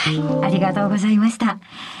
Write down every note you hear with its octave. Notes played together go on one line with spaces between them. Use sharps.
D#3
D4
C4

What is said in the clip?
ありがとうございました。